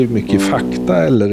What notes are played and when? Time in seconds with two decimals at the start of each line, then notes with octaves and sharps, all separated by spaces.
0.09 B1
0.28 G2
0.53 B1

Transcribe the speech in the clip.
ju mycket fakta eller